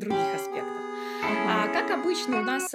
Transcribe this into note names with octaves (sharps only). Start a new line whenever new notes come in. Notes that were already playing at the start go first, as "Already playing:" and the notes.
C#4 G4 B5 C6
B3 G#4
C#4 E4 A4
F#4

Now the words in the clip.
других аспектов. Ага. А, как обычно у нас